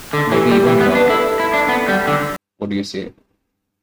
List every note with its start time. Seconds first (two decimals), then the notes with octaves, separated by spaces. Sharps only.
0.13 D3 A4
0.32 E3 G4
0.51 G3 G4
0.67 E3
0.71 G4
0.80 B3
0.91 D4 B4
1.10 E4 A4
1.40 E4
1.54 D4
1.69 B3
1.88 G3
2.08 D3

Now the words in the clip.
Maybe even uh, what do you say?